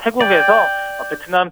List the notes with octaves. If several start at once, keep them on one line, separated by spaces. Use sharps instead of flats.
D5 G5